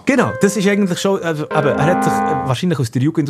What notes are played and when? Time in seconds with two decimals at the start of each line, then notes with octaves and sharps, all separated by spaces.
0.19 C5
1.51 G#3 A#4 C5
1.70 F2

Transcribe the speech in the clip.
Genau, das ist eigentlich schon, also, aber er hat sich äh, wahrscheinlich aus der Jugend